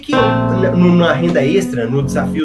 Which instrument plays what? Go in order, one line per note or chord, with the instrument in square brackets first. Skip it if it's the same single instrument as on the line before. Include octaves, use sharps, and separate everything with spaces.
[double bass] A#1 [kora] A3 C4
[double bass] B3
F#1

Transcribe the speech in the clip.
que eu, na renda extra, no desafio